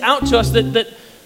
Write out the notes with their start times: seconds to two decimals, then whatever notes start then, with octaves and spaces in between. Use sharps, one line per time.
0.22 C#2 C#4
0.40 C3
0.57 C4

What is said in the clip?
out to us that, that